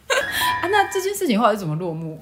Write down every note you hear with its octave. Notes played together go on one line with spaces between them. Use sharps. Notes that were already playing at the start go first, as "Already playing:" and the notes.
G#6
A#6
A6
B5
D7